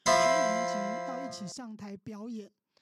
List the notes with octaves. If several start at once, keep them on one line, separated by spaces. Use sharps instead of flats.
F3 E4 F5